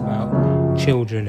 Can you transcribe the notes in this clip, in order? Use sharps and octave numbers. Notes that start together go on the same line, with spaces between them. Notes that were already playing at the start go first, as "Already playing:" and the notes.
Already playing: C#2 B2 G#3 B3
F#2 C#3 F3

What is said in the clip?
about children